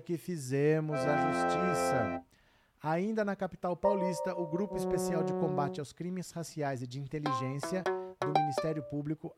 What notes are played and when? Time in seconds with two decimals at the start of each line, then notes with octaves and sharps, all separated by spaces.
0.92 F2 C4 E5 G5
3.84 C5 D5 A#5
4.72 F#3
7.26 C4
7.63 E3
7.86 F#3
8.22 F#3
8.35 G5
8.58 D5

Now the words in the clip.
que fizemos à justiça. Ainda na capital paulista, o Grupo Especial de Combate aos Crimes Raciais e de Inteligência do Ministério Público